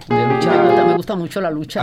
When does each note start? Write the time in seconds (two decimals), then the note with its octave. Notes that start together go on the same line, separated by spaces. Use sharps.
0.10 A#2 G#4
0.30 G4
0.50 G3 F4
0.70 G#4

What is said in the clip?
De Y lucha. me gusta, me gusta mucho la lucha.